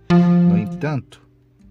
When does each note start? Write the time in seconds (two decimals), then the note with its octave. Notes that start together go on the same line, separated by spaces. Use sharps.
0.10 F3